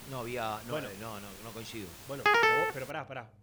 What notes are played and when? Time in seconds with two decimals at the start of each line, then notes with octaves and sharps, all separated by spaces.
2.26 G#4
2.34 A#4
2.43 A4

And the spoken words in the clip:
No había. No, Bueno. no, no, no coincido. Bueno, pero vos, pero pará, pará.